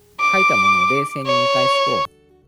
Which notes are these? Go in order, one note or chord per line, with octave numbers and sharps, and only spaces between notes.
D6
C#5